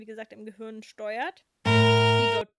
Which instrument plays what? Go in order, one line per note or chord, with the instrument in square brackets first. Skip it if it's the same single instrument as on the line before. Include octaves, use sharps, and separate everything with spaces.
[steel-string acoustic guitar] A2 [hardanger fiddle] A#4